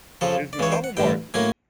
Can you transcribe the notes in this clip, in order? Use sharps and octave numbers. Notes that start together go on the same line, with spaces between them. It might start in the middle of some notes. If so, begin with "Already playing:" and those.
F2 C#3 F3 A4
D5
C#2 C#3 E3 C#5
C5
F#5
A1 G2 D3 G3 G5
A2 F#3 A#3 C#4 G#5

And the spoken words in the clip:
Eles não estavam mortos,